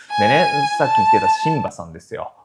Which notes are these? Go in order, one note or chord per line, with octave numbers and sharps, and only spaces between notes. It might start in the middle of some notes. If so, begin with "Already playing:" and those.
G#5
A5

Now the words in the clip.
でね、さっき言ってたシンバさんですよ。